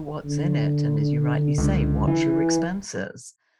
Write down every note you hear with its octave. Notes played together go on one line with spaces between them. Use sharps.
D3
C#2
E3